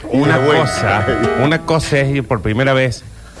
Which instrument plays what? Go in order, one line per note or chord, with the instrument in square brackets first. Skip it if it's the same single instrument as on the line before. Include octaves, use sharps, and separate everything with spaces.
[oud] B2 [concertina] D#5 E5 F#5
[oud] F#2 F3 G3
A#3 G4 G#4
E3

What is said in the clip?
Una Y de buena. cosa, una cosa es ir por primera vez